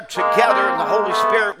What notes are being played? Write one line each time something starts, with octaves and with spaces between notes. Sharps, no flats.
G#3 A#3
A#3 C4
G#3 A#3
A3 B3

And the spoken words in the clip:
together, and the Holy Spirit